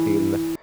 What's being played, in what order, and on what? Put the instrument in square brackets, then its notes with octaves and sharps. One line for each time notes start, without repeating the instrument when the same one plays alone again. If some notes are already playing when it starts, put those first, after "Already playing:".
Already playing: [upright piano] E3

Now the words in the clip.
till